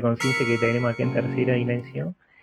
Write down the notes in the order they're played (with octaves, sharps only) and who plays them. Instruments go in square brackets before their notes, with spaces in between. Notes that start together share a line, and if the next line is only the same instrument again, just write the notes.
[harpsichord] A#4 C#6 [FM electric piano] E6 B6 C#7
[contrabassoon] F#1 [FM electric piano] C3